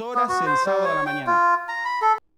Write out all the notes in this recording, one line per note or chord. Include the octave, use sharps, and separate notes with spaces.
B3
F#4
C5
G3
C#5
G5
F4
A#5
B5
A4